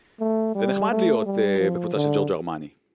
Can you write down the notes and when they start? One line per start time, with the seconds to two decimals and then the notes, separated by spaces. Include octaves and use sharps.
0.20 A3
0.55 G3
0.91 A3
1.26 G3
1.60 F3
1.95 D3